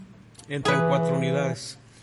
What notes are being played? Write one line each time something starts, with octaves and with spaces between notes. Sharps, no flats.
E3 G#4 B4